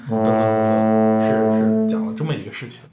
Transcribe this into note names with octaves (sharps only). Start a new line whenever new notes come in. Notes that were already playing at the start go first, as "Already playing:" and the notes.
A2 A3